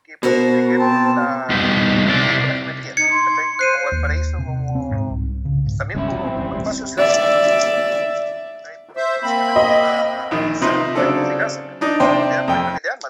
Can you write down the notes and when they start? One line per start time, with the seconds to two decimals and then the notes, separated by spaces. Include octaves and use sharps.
0.23 B2 F#4 A#4 C5
0.78 C4 A5
1.50 F2 B2 G3 D#4 B4
2.06 C3 E4 D5
2.97 D#4 G#6 C#7
3.10 C6
3.59 C5 F#6 C7 D#7
3.92 D#2
4.39 C3
4.75 C4
4.91 G#2
5.10 C2
5.45 C#3
5.66 G#2
5.95 G1 C#2 C3 C#4 E4
6.10 B2 F3 G3
6.24 C4
6.36 G#1 F2 E3
6.52 E1 A1 G3
6.98 D5 E5
8.96 C5 E5
9.23 A#3 C4 B5
9.56 D#5
10.31 A#1 D#3
10.61 C3 F3 D#4 B4 C6
10.95 C#3 F#3 C4 D4 A4
11.81 D4 D#4
12.00 C3 D4 C5 G5 C6
12.48 F2 G5